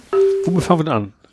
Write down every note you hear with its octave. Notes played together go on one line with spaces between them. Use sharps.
G4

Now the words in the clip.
Womit fangen wir denn an?